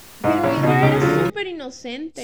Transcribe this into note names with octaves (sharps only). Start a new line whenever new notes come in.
G#2 D#4
A#1 C#4
B2 D#4
C#2 D#4
F#3 F4